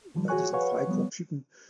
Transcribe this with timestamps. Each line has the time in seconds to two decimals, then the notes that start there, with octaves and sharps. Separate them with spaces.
0.15 C#2 D#3 F3 G3
0.28 F#4 G#4 C#5 G#5 C#6 F#6
0.53 B4 C#5 F5 F#5 C#6
0.87 F3 G3 B3